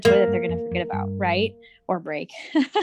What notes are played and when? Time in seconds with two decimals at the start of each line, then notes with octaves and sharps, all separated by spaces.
0.05 F2 A#3
0.27 G2
0.49 F2
0.71 F2
0.93 G2